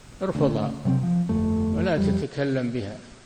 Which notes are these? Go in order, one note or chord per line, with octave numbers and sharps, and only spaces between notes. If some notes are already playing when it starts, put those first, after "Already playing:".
D2 C#3
C3 F#3 B3 C4
F3
G1 F2 A3
F2 G3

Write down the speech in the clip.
ارفضها ولا تتكلم بها